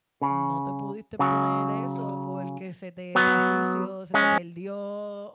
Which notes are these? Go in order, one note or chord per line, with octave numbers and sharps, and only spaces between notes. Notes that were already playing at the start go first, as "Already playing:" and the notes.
C#3
C#3 F#3
F#3 B3
G#3 C#4